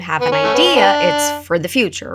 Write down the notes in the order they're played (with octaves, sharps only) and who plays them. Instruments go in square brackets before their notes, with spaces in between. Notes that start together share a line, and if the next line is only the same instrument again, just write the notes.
[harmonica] B3
C#4
A3
B3
C#4
B3 D4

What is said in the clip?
have an idea, it's for the future,